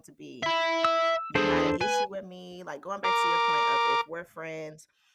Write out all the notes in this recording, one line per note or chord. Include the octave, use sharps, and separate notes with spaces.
E5 B5
E6
E2 D4 G#4 A4 C5
B4 G#5
A#4 D6